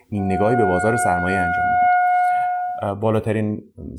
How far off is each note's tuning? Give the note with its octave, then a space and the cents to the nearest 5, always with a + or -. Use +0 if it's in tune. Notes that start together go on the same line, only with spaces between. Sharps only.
F#5 -45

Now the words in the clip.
نیم نگاهی به بازار سرمایه انجام میدیم. بالاترین